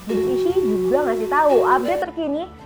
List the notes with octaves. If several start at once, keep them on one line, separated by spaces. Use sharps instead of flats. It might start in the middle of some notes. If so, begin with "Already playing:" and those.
F#4
F#4
D5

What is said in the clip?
Dubes Ishi juga ngasih tahu update terkini